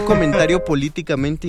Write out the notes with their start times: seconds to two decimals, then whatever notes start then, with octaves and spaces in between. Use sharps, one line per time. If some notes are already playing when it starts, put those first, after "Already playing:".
Already playing: G#3
0.10 D#5
0.35 C5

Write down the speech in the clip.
comentario políticamente